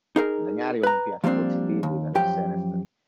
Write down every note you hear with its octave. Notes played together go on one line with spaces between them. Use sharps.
D#4 G#4 A#4
B4 A#5
F3 G3 A#3 C4 D4
D#2
F#2 F3 G4 G5